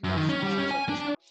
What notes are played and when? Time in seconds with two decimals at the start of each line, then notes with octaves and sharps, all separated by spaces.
0.04 F#2
0.16 D#3
0.29 C#4
0.43 G3
0.58 C#4
0.71 G#5
0.89 D4